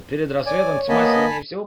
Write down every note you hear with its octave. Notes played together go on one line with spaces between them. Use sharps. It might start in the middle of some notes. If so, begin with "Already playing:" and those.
C#5 D5 G#5
A#3 B3 D#5 G#5 A5 B5